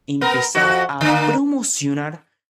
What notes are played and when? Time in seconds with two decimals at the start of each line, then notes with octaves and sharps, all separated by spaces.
0.21 B3 A#4
0.55 F2 F#4
1.01 D3 A#3